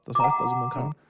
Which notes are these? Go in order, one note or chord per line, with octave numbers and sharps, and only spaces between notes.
F#5 A#5 D6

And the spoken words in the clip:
Das heißt also, man kann ja.